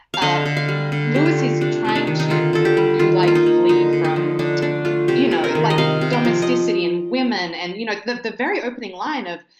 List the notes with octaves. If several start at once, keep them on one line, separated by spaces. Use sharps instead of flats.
F5
D3 D#5
D3
F5
G3
D3
A3 G4
F4
A3
C3 D4
C3 D#4
D4
D#3
D#4
D3 F4
D3 A4
G4
G3
D#3 F4
A#3 F4
D#4
A#3
D3 D#4
D3
D#4
F3
D3 D4
A3 D4
A3 F4
C3 G4
C3
A#4
D#3
D#5
C3 F5
C3
G5
F3
D#5